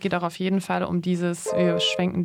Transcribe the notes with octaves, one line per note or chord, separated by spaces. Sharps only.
A4 C5 D#5